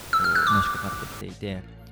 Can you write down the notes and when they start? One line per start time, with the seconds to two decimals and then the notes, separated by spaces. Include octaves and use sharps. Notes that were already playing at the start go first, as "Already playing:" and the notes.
0.13 E6
0.24 F6
0.35 F#6
0.47 D6